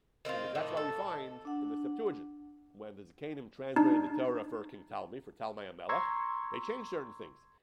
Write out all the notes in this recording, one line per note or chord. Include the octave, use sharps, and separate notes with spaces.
D#3 C4 D#4 F4
A2 D#3 D4
A4
D4 F#5
D4 D#4
A#5 C6 C#6 E6 G#6